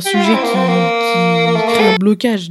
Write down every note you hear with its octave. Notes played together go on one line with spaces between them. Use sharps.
G4
F4
E4
C4
A#3
C4
A#3
A#3
A3
A#3
A4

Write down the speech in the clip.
sujet qui, qui crée un blocage